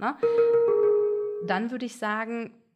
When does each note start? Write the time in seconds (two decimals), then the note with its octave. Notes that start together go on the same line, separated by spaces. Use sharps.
0.23 A#4
0.38 A#4
0.54 A#4
0.68 G#4
0.83 G#4